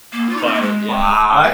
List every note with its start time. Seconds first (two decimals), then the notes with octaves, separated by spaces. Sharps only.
0.12 A#3
0.29 F4
0.37 D#4
0.46 C4
0.54 A#3
0.62 G#3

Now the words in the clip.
But yeah, Bye.